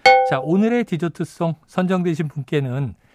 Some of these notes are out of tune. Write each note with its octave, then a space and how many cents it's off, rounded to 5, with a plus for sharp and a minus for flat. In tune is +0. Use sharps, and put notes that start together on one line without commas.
C5 -35 G5 +0